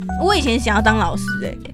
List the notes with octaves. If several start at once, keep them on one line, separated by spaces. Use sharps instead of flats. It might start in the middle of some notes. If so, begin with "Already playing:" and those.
Already playing: F#3
D2 F#5
D2
D2
B2 D6
G3
F#6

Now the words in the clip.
我以前想要当老师哎、